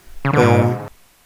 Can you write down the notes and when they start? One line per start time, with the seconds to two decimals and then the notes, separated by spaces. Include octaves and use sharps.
0.25 C#3
0.33 D3
0.42 G#2